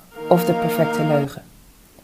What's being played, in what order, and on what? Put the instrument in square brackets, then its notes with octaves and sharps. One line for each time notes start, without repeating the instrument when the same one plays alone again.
[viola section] D#3 A#3 D#4 A#4 F5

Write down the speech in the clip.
of de perfecte leugen.